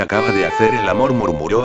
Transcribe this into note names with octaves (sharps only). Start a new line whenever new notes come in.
G4
A4
C5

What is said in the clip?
acaba de hacer el amor, murmuró